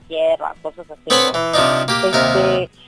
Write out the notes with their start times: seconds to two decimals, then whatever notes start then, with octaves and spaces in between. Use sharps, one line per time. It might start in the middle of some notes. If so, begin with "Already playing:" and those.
1.10 B3 C4 B4 C#5 G#5 B5
1.34 E3
1.54 C3 F3 D4 D#4
1.88 A#3 G4
2.13 D#2 C3 A#4